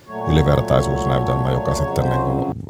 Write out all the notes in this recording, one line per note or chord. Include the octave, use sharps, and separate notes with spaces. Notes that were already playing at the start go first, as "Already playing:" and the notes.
A#2 F#3 A3 C#5
F2 C#3 F#3 C#5
C5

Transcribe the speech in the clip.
ylivertaisuusnäytelmä, joka sitten niin kuin